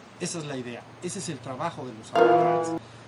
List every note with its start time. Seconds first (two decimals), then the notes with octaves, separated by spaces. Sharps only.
2.15 E3 F4 A#4 F5